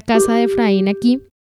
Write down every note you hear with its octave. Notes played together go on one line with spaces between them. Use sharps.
G4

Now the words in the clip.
casa de Efraín aquí.